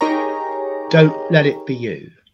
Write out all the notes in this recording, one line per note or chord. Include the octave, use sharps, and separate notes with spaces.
D#4 G4 G#4 A#4 C#5 A#5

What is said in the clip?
don't let it be you.